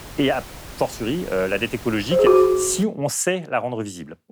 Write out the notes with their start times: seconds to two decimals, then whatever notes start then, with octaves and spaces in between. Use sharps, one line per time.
2.11 C5
2.19 G#4
2.27 F#4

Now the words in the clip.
et à fortiori euh, la dette écologique, si on sait la rendre visible.